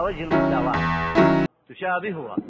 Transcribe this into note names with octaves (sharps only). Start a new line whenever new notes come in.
D#3 F#3 C#4 E4
E2
D#3 F#3 C#4 E4